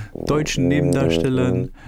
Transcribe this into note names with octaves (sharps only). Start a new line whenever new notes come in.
E1
F2
E2
F#2